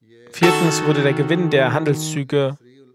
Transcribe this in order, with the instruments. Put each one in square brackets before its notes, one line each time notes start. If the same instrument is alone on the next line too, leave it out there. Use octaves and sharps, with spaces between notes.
[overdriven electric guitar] D#3 [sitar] F#4 A4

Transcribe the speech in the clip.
Viertens wurde der Gewinn der Handelszüge